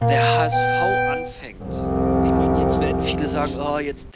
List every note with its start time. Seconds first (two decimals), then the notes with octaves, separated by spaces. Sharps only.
0.02 A#2 A#3
0.52 B3 G5
1.63 C2 F2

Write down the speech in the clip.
der HSV anfängt, ich meine, jetzt werden viele sagen, oh, jetzt